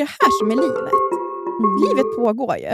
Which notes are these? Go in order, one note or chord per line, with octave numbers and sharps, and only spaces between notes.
G4
A4
C5
B4
G4
F4
F4
G4
G4
A4